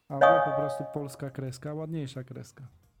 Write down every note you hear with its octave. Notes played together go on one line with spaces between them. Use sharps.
C#5 D#5 F5 G#5 C#6 D#6